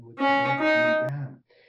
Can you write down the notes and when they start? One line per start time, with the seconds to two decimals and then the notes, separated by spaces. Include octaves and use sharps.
0.19 C#4
0.59 D#4